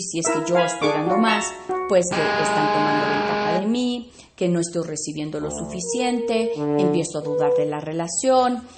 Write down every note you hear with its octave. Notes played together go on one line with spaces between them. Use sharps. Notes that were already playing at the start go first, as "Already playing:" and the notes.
E4 A#4 E5
F5 G#5 B5
D4 G#4 C#6 D6
F4 F#4
E5 A5 A#5 C#6 E6
F#4
G#3 G4
D2
A#4
D3
B4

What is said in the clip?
si es que yo estoy dando más, pues que están tomando ventaja de mí, que no estoy recibiendo lo suficiente, empiezo a dudar de la relación,